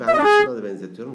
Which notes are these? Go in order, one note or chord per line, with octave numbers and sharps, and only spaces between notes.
E5
D#5
D4
G#4